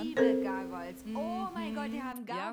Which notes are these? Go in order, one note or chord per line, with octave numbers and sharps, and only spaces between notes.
C4 A4 A#4 C5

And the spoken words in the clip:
Mhm. liebe Gargoyles. Oh mein Gott, die haben Ja.